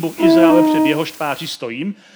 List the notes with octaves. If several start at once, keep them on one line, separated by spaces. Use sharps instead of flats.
E4
D#4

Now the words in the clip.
Bůh Izraele před jeho tváří stojím,